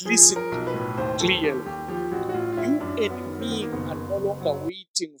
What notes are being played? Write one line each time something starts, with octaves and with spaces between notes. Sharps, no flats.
F3 G#4
F3
A#4
B1
B4
A2
D#2 C5
D#2 A4
D#2 G4
D#2 G4
F3 G4
A1 F#4
F#4
A2 F4
F4
A1 E4
F#2 D4
F#2
B3
D#3
C4
D#3 B3
A#3
F#1 B3
F#1
F#1
F#3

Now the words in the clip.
listen clearly here. You and me are no longer waiting